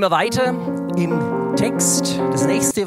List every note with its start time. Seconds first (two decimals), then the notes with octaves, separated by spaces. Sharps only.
0.23 A#3
0.45 F3
0.67 C#4
0.89 F3
1.11 A#3
1.32 C3
1.53 C#4
1.76 F3
1.97 C#4
2.19 C3
2.41 C#4